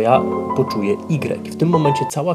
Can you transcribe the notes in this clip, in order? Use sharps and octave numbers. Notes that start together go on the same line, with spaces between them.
F#2 F#3 A3 C4 C6
C6
B5
C6
F#2 D3 F#3 A3
B5
A5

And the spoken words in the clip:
ja poczuję Y. W tym momencie cała